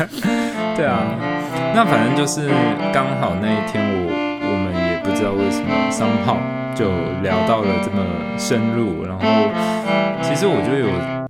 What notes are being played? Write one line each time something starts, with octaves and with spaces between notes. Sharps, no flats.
A#3 D4
F3 A3
E3 G3
D3 F3
C3 E3
D3 F3
D3 F3
E3 G3
F3 A3
C4 E4
D4 F4
D4 F4
C4 E4
A#3 D4
A#3 D4
A3 C4
G3 A#3
C3
F3 A3
G3 A#3
G3 A#3
A3 C4
F3 A3
E3 G3
C3 E3
D3
C3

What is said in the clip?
对啊，那反正就是刚好那一天我我们也不知道为什么 somehow 就聊到了这么深入，然后其实我就有